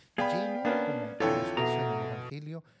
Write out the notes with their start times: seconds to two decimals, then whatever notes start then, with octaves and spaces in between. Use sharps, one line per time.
0.18 B3 G#4 D5 F5 G5 B5
0.65 A#3 B3 C#4 D4
1.20 F2 D3 E3 F4 A4 C#5 G5
1.57 B2 A4 E5 F#5 A#5